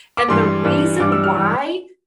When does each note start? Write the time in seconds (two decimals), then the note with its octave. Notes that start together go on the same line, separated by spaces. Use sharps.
0.17 D6
0.29 G2 E3 G3 C6
0.65 G2 E3 G3
1.00 G2 E3 G3 D6
1.12 E6
1.24 F6
1.35 E3 G3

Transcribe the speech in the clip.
And the reason why